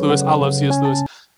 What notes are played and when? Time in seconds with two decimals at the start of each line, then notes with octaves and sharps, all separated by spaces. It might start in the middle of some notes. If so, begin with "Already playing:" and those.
Already playing: F#3 C#4 G#4 A4 B4 C#5
0.10 C#3 F#5
0.41 C#3
0.70 C#4 G#5
0.85 A5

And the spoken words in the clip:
Lewis. I love C.S. Lewis.